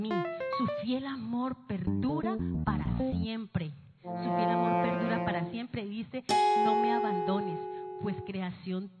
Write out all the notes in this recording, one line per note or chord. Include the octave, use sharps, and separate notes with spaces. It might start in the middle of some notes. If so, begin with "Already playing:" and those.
F4
E5
C5
C#6
D5
G2
D3
A3
F2
D#2
D2
A#1
C4
F2
A2 F3
F#4 G#4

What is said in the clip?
mí. Su fiel amor perdura para siempre. Su fiel amor perdura para siempre. Y dice, no me abandones, pues creación